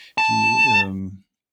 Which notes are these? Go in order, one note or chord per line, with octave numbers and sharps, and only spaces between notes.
A5